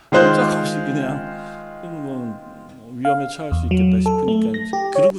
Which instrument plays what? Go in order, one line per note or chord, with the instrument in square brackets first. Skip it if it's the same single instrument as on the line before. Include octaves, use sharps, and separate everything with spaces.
[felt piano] D#3 G#3 F4 C5 F#6 G6
[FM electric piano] F5
E2
F#3
A4
A3
A#6
G4
C#5